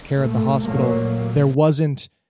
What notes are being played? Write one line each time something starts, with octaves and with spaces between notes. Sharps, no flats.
A#2 A3
A#2 F#3 A3 A#3